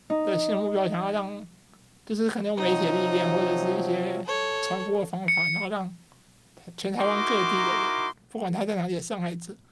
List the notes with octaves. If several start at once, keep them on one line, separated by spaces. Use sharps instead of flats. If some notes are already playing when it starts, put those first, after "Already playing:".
D#4
C3 F3 F#3 D#4
A4 C#5
C#7
D#4 E4 F#4 A#4 C6 D6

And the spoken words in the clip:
的新的目标，想要让就是可能用媒体的力量或者是一些传播的方法，然后让。全台湾各地的人，不管他在哪里的障碍者，